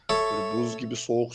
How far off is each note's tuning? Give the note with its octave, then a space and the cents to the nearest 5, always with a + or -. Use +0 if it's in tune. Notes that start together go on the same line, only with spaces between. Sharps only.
A4 +0 C#5 +0 E5 +0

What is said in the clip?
böyle buz gibi soğuk